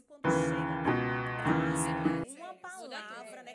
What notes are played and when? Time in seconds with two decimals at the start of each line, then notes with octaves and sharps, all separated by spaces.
0.24 D#2 C#3 E3 B4
0.85 C#2 B2
1.45 D#2 C#3 E3
2.05 C#3 E3